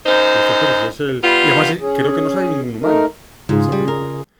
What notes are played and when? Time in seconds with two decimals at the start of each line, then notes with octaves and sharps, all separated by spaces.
0.06 F#2 D#4 C5
1.24 G3 B3 F4
1.79 C#4 G#4
2.83 A3 D#4 A#4
3.49 G#2 C#3 F4 G#4
3.72 G3
3.88 A#4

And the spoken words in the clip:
y estas cosas. Y, es el, y además eh, creo que no sale ningún humano en esa película.